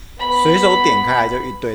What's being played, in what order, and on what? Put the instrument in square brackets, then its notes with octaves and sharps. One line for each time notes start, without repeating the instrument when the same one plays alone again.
[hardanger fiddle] B3 B5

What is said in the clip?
随手点开来就一堆。